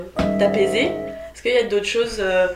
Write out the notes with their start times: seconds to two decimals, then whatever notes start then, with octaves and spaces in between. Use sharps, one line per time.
0.16 G#2 D#3 G3 C#4 D#5 E5